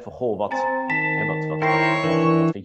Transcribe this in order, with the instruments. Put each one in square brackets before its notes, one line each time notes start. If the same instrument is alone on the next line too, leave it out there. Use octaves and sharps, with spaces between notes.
[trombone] C4 [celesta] G#5 A#5 A6
[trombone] D#3 [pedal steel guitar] A5 [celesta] B6
[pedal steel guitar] E4 A#4 C5 [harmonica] C#5 C#6 [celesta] G5 A#6 C7
[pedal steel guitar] E3 [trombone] D4 [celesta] A#4